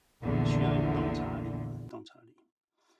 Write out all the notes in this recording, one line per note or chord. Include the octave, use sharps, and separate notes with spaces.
A#1 E2 A#2 D3